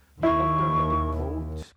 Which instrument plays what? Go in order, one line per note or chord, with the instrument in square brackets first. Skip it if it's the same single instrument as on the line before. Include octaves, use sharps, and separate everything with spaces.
[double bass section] D#2 [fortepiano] E4 [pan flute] C#6